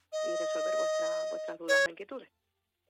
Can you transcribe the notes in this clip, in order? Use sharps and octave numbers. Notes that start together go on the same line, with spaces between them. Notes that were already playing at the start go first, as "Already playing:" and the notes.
D#5
C#5